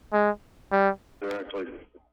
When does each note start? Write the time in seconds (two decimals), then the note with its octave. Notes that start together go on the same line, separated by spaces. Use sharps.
0.13 G#3
0.72 G3